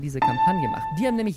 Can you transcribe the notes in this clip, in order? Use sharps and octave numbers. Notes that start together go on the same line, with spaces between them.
A5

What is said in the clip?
diese Kampagne macht. Die haben nämlich